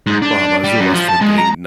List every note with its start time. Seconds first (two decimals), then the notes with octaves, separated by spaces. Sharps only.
0.07 G#2
0.22 D4
0.64 G3
0.80 F#2
0.94 F3
1.08 A5
1.21 G#3
1.38 A#5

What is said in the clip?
oh, aber sowas von dringenden